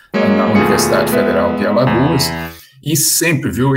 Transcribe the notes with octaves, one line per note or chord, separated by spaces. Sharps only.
F#3 G#3 A#3 C#5 D#5
D#2 B2 A3 F4 G#4 C#7
G#3 B3 B4 E5
E2 E4